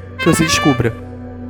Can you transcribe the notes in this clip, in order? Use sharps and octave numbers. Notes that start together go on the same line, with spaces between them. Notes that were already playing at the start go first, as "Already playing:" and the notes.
C5
C#5
A4
C5
D5